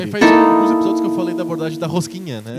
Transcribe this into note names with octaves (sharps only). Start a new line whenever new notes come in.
A#3 D#4 E4 A4